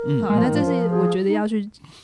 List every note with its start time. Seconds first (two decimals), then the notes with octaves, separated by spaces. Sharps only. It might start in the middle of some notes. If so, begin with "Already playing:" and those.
Already playing: A#4
0.29 G#3
0.38 F3
0.46 D#3
0.55 F3
0.66 A#4
0.90 G#4
1.28 D#4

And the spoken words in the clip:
嗯、好，那这是我觉得要去、嗯、